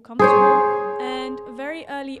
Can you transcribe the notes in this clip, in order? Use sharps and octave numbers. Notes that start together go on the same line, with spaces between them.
G#4 C5 C#5